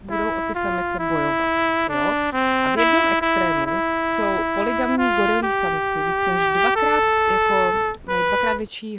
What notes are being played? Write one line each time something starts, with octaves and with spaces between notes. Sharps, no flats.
E4
F4
E4
D4
C4
E4
E4
E4
F4
G4
A4
B4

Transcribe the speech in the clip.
budou o ty samice bojovat jo. A v jednom extrému jsou poligamní gorilí samci víc než dvakrát, jako mají dvakrát větší